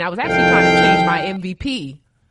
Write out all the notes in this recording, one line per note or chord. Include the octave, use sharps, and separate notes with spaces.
C2 F2 D#3 A4 F5 G5